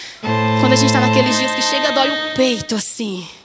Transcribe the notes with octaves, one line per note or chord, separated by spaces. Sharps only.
A2 C5 A5
D#4